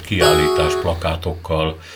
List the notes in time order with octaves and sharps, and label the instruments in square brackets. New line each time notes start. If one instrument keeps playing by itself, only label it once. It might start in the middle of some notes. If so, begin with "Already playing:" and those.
[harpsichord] F#4 G#4 E5